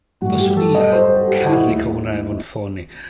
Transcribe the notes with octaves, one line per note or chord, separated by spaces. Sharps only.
G2 F#3 A3 F#4
G4
A4
D#5
C5
C5
A4
G4
F#4
E4
F#4
D#2 D#3 A3 E4